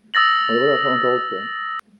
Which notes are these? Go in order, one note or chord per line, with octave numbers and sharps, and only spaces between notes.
D#6 E6 A6 A#6 F#7